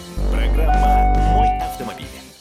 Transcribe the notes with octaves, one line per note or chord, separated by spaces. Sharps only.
G1
F#5